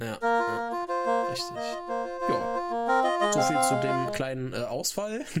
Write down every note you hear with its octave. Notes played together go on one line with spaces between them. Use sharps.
A#3 A#4
F4
A#3
F4
F4 C5
A#3
F4
F4
A#3 D#5
F4
A#3 C5
F4
F4
A#3
F4
A#3
C4 A#4
F4 D#5
G#3 D#5
C4 F5
C4
G#3
F4
G#3